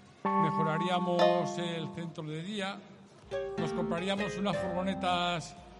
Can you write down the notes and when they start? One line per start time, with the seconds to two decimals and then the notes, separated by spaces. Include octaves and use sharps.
0.25 G3 A5 C#6
1.19 F4 D#5
3.31 G4 C#5
3.57 A3 A#3 G4
3.98 G#4
4.17 G#4 C5 D#5
4.53 F2 C4 D5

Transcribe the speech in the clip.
mejoraríamos el centro de día, nos compraríamos unas furgonetas